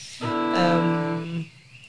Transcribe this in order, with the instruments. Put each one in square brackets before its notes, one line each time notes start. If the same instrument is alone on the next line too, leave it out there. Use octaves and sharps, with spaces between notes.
[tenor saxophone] D3 [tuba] B3 [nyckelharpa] E4